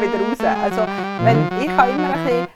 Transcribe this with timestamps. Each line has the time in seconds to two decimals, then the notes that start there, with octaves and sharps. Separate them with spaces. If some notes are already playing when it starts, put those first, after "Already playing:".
Already playing: A#3
0.40 A3
0.55 G#3
0.71 F#3
0.87 G3
0.98 F#3
1.03 G3
1.19 F3
1.29 F#3
1.34 F3
1.51 F#3
1.67 F#3
1.82 G3
1.98 F#3
2.14 E3
2.31 F3